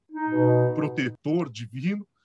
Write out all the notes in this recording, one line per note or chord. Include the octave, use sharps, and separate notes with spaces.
D#4
B2